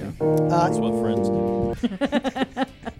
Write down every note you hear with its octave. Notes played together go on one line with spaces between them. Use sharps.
A#2 D#3
A3
G2